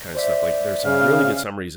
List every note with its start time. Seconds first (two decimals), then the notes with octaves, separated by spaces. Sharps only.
0.15 C5 D5 E5
0.85 C#3 F5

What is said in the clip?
kind of stuff, like there's some really good summaries